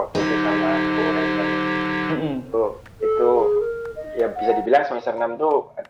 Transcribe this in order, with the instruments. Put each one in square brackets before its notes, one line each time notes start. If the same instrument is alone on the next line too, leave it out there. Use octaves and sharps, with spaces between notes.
[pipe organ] D3 F#3 G4 [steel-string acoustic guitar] D#4 [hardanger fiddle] C5
[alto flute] A4
G#4
A#4
D#5
F#5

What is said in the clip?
waktu itu sama Ko Raymond ya. Mm -hmm. Itu itu ya bisa dibilang semester 6 tuh